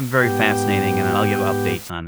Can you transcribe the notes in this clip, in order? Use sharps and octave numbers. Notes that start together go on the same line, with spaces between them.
G#2 B3 G4 G5